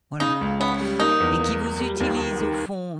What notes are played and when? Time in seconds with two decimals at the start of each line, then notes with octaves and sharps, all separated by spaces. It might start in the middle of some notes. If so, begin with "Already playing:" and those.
0.20 C#3 D#4
0.41 C#2
0.60 B3 C#4
0.80 G3
0.99 A#3 D#4
1.20 E2
1.39 A#3
1.60 A#3
1.80 G3
2.00 D#2
2.20 D#3
2.39 D#3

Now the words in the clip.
Voilà et qui vous utilise au fond.